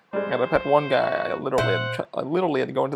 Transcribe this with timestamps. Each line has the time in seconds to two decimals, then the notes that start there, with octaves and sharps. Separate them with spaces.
0.13 G3 G#3 C5
0.54 E4
1.00 F#4
1.58 A#2 C5 E5 F#5